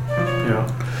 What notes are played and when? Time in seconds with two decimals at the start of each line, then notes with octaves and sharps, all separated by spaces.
0.08 D5
0.17 F3
0.26 C#5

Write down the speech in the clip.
Ja.